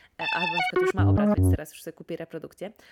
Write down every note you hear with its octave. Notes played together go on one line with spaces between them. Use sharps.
A5
F#5
F#4
G2
G#3
F#2